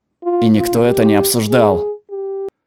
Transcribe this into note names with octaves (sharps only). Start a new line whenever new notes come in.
F4
F4
G4
G#4
G4